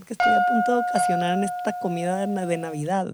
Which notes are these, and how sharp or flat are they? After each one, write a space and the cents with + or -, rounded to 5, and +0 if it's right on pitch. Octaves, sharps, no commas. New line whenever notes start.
F5 +45
F5 +45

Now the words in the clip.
que estoy a punto de ocasionar en esta comida de na- de Navidad,